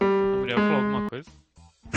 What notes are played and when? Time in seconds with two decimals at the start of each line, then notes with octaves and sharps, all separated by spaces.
0.01 G3
0.57 G#3